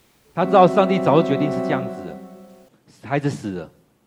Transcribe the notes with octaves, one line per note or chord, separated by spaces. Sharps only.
F#3 G3 C4 F#4 E5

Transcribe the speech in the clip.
他知道上帝早就决定是这样子的，孩子死了，